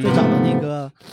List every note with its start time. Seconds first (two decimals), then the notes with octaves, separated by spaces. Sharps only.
0.05 C3
0.08 F3
0.11 B3
0.14 G#2
0.16 A3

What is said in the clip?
最早的那个